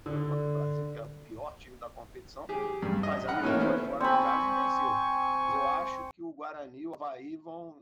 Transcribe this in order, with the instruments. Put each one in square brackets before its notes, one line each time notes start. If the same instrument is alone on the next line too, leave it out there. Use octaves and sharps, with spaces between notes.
[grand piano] D3
[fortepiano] G4 G#4
G2
D#5 E5
F#5 B5 F6
E3 A3 A#3 C#4 D#4
B3 C#4 E4 C5
[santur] C4 B5 [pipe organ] G#5 C#6